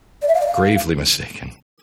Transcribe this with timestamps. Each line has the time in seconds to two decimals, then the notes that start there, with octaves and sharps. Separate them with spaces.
0.22 D5
0.28 E5
0.34 F5
0.41 D5
0.47 F5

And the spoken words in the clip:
Gravely mistaken.